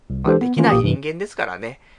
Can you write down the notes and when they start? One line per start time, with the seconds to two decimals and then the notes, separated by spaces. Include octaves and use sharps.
0.10 C2
0.26 E3 G#3 D4 G4 A4 C5
0.41 B3
0.57 D#3 E3 A3 A#3 C#4 F4
0.70 A1 A#2 A#3 G4 D#6
0.83 G2 C3 E3